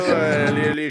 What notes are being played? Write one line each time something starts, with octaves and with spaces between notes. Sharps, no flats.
G2 B2
A2 C#3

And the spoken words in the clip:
euh, les, les